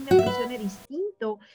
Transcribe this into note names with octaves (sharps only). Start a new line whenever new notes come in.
F#4
E5
B4